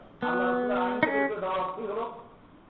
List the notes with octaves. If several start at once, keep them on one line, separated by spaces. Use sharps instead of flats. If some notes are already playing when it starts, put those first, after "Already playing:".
B3
D#4
C#4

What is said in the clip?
আল্লাহ রসুলের আইনকে বের করে দেওয়ার অর্থই হলো